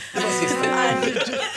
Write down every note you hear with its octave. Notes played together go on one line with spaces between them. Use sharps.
F#3 B3
C4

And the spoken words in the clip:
Det var sista. Nej, du, du,